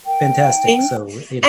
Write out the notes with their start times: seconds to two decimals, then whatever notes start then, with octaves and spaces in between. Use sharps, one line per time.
0.04 A#4 G5
0.21 A#4
0.37 D#4